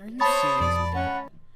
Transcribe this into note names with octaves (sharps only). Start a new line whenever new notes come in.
C5 C#5 A5 B5 D#6 A6
F2 D5
C#4 F#5